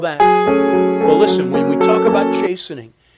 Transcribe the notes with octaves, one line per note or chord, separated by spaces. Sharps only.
F#3 G#4 G#5
A3 C#4
F#3
A3 C#4
F#3
A#3 C#4
F#3 A4 A5
A#3
C#4